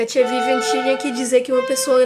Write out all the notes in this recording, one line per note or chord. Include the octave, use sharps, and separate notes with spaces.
A4 F#5
C5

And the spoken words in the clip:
a tia Vivian tinha que dizer que uma pessoa